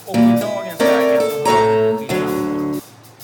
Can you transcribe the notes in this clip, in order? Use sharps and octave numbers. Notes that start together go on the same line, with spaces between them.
A#2 E3 G3
E4
A3 C4 C#4 A#4 C#5 D5
A4
A2 A3 A4 C#5 A#5
D2 D3 F#3